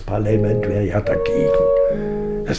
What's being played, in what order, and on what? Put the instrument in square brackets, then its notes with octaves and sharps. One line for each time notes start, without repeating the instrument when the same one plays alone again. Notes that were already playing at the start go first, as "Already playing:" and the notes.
[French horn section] G#2 D#3 G#3 G#4 C5
A#4 C#5
F#2 D#3 G#3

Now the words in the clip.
Parlament wäre ja dagegen. Das